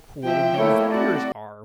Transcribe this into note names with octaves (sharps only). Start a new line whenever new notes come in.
F3 E5 G5
A3 A#3 E4 C#5
C4 F#4 D5